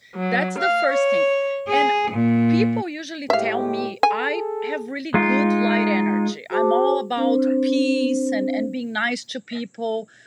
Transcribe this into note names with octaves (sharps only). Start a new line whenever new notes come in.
F#3
F5
C#5
G#4
A#2
A2 G#3 G4 E5 F5
G#4 A4 G#5
G#3 D#4 F4
F#4 G#4 C5 A5 D6
C4 D4 C5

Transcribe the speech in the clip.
That's the first thing. And people usually tell me I have really good light energy. I'm all about peace and, and being nice to people